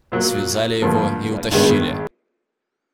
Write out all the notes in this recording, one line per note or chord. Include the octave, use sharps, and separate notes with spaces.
A#2 F#3 A#3
G2 D3 F3 A#3
G#1 G2 D#3 G#3 B3